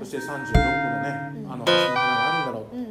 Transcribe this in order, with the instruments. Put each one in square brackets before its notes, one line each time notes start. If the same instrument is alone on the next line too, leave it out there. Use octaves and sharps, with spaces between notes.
[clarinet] D#4
[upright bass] D3 C#4 [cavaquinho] F5
[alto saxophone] F3 [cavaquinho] B4 [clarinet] D#5
[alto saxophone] G5 [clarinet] D6